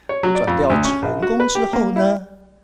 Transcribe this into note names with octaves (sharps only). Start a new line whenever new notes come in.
C#5
F#3
D5
F2
D2
C#4
A#1
F#4
B4
G4
A#3
E4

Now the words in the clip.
转调成功之后呢，